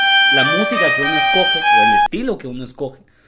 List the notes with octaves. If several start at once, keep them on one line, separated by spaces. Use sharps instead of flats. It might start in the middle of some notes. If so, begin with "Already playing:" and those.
Already playing: G5
D5
D#5
G5
G#5